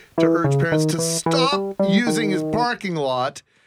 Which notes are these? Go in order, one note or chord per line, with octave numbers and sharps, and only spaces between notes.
E3
C#3
D#3
E3
E3
G3
G3
D#3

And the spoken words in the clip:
to urge parents to stop using his parking lot